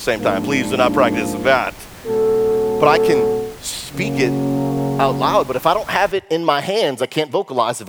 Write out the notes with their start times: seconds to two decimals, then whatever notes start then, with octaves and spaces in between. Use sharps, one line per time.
0.17 G#2 F3 A#3 D4
2.04 B2 G#3 C#4 F#4 A4
3.92 C#3 F#3 A#3 C#4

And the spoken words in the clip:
same time. Please do not practice that. But I can speak it out loud, but if I don't have it in my hands, I can't vocalize if